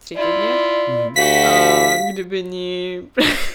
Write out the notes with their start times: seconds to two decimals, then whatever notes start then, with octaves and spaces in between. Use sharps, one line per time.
0.15 E4 F4 D5
1.16 D2 F#4 G4 F5 B6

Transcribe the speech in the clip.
tři týdny. Mhm. A kdyby ni